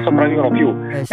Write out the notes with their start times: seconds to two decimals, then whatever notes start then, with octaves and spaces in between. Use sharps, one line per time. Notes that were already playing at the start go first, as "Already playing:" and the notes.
Already playing: A#2
0.11 D3
0.51 A#3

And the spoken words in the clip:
sopravvivono più eh sì.